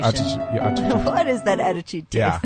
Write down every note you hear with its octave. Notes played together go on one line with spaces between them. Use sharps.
C#3 E5
E5
G3 B3 F#5
E5
C#3 E5
F#3 A3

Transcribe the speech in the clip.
Your attitude, your attitude. what is that attitude test?